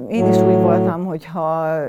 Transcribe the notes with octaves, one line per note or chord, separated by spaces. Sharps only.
A2 F#3